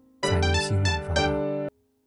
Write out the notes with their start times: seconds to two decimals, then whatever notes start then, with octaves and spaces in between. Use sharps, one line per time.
0.23 D3 G3 D4 A4 D5 B5
0.42 G5
0.54 A5
0.85 A5
1.16 D3 G3 D4 A4 D5 G5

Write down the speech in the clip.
才能兴旺发达。